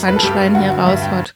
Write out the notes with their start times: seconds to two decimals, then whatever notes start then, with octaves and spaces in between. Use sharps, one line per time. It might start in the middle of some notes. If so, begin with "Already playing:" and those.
Already playing: F#2
0.08 B4
0.16 A4
0.23 G2 G4
0.55 D3 F#4
0.71 F#4
0.86 G2 E5
1.02 G5